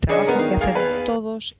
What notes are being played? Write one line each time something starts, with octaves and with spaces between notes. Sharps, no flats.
G2 C#3 G#4 D5 D#5 C#6
B3 A#4
D#3 F5
A#3 F4 G#4 F5
E2 B4 F5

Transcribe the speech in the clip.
trabajo que hacen todos